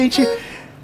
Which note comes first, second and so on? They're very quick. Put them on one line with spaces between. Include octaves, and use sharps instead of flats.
F#4 C#5 A#4